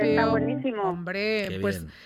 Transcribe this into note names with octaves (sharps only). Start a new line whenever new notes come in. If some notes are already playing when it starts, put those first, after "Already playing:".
Already playing: C3 D4
F2
C3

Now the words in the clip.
Está buenísimo. Hombre, Qué pues bien.